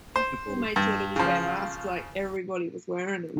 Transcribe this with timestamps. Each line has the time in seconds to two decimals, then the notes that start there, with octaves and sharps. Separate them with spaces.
0.16 C5
0.76 G2
1.16 C#3 F3